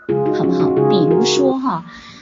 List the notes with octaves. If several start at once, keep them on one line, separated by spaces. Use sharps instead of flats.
C#3 G#3 F4 G#4
D#4 F#4
C#4 F4
D#4 F#4
C#3 G#3 F4 G#4
F#4 A#4
F#4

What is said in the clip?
好不好？比如说哈，